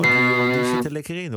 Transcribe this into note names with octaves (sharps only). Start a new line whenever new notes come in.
B2 C7